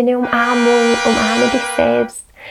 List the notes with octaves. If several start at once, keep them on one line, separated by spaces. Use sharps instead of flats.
A#3 B4 G5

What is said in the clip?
eine Umarmung, umarme dich selbst,